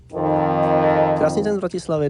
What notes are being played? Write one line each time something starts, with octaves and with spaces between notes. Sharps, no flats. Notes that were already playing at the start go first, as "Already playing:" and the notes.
F2 D#3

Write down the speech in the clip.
Krásný den z Bratislavy.